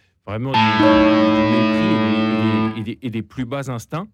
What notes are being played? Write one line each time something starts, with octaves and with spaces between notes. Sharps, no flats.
A2 A5
D#4 C#5